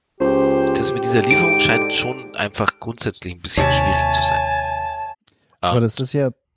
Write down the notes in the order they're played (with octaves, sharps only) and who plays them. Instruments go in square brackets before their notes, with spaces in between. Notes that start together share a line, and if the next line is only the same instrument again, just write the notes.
[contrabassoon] C#2 [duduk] G4 [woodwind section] C5
[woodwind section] F2
[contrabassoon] G#2 [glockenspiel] D7
[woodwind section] D3
[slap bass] D#2 C3 [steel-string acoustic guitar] C#5 E5 [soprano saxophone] G#5 [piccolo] A5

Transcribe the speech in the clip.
das mit dieser Lieferung scheint schon einfach grundsätzlich ein bisschen schwierig zu sein. Aber das ist ja,